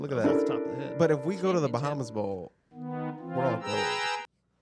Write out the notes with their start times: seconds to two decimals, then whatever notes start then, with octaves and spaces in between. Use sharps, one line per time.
0.24 C#4 D4 E4 G4 A4 A#4
2.73 D#3 B3
3.20 E3 C4 F4
3.62 G#4 B4 G5 A#5 E6